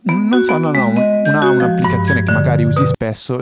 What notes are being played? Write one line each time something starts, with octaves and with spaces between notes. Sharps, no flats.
B3
F#4
B3
G#3
D#5
G6
F#4
F3
G2
G#6
D3
B2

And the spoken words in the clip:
non so, no, no, una, un'applicazione che magari usi spesso,